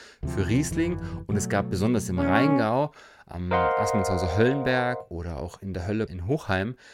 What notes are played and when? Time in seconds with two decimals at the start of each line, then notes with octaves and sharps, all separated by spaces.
0.23 D2 C3 F3
0.70 G1 F2 E3
1.30 B2 F#3 A3
2.18 C#4
3.51 A#4 C5 D#5 F5 F#5 C6